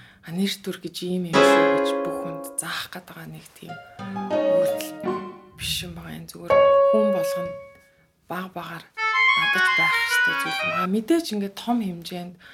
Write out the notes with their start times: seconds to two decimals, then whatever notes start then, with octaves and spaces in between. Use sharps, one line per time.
1.33 C#4 E4 F4 G#4 B4 C5
3.69 F5
3.99 G3 B3
4.16 G#5
4.30 A3 C#4 D#4
4.68 F5
5.03 G3 F#4 C6
6.50 C#5
8.98 A4
9.13 C6
9.28 C#6
9.42 G#5
9.54 F#4
9.67 C6
9.92 A#4
10.10 B4
10.29 C#4
10.45 G5
10.59 D#5
10.71 E5